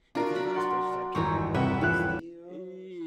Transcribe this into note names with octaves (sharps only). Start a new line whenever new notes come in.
D4 F4 F#4 A#4
F#3 B5
D5 F#5 C6
G1 E2 G#2 D#3 D#4 C#5 C#6
C2 B4 C#5 E5 F#5 G5
E3 F3 G3 E4 F5 F#6 E7